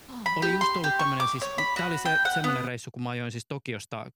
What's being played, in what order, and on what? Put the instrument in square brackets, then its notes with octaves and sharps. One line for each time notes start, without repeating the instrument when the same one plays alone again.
[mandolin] B5
G4
C6
G4
C#6
D6
C#5
B5
F#4
G5
F#5
B3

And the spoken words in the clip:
Oho. Oli just ollut tämmöinen siis, tää oli se semmoinen reissu, kun mä ajoin siis Tokiosta